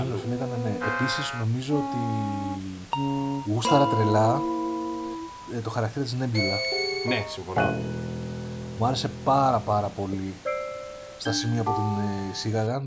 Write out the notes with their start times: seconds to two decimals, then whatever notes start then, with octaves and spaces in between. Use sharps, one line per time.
0.22 B3
0.82 C#3 C5
1.70 C#4
2.93 C#3 A#5
3.65 A#3 E4 C5 F5 B5
6.35 C5 E5 C#7
6.72 G4 G#4 F#5
7.08 D#5 A#5 C#6
7.56 E1 A1 C#4 F5 F#6 D#7
10.45 C5 D5 E6 C7 D7
11.25 D4 G6 G#6 G7
11.66 G4 F#5 A5 D6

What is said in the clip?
Αλλού. φίλε ήταν, ναι. Επίσης νομίζω ότι γούσταρα τρελά ε, το χαρακτήρα της Nebula. Ναι, συμφωνώ. Μου άρεσε πάρα πάρα πολύ στα σημεία που την ε, εισήγαγαν.